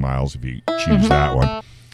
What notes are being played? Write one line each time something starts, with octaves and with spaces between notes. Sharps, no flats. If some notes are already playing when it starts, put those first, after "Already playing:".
E4
F#4
A3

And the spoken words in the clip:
miles if you choose that one.